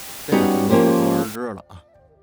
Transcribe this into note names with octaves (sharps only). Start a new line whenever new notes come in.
G3 B3 C#4 D#4 F#4 G4
F3 A#3 C#4 G4 C5